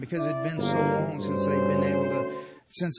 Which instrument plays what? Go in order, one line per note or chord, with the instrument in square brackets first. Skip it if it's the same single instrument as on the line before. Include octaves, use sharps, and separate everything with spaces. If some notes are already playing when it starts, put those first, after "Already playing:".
[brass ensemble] E4 D5
[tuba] G1 [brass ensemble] E2 A#2 A#3
[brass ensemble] D2 C#4 C5 [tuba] G2